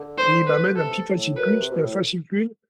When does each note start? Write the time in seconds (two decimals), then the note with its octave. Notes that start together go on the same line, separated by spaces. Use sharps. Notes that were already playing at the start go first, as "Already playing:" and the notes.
Already playing: D3
0.18 C5
0.47 B4
0.71 B2
0.76 C3 A4
1.17 A2
1.36 F#2 B4
1.59 C3
1.71 B2
1.83 A2